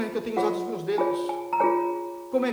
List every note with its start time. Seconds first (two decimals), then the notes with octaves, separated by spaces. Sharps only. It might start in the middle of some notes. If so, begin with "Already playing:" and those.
Already playing: F4
0.37 F4 G#4 C#5 F#5
0.98 F4 G#4 C#5 G#5
1.29 G#5
1.53 A#5
1.60 F4 G#4 C#5 G#5